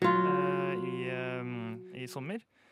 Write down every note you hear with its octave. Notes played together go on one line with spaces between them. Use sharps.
F#3 F4